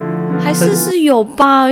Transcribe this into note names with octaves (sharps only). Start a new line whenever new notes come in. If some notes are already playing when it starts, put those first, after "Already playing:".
Already playing: D3 F3 A3 E4
D3 F3 B3 F4
E3 B3 F4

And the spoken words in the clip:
还是是有吧？